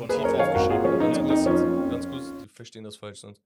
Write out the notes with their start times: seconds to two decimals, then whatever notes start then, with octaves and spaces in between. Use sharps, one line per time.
0.09 A#3 G#4 B4
0.24 F#2 A#4 C#5
0.39 D#3 C#5 F5
0.55 G#1 F#4 A#4
0.70 A#3 F4 G#4
0.85 F3 C#4 F4
1.00 A#3 D#4
1.15 F2
1.30 F2 D#4
1.46 F3 C#4 F4
1.61 A#3
1.77 F2